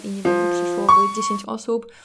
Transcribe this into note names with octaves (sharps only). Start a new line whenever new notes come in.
F3
C#6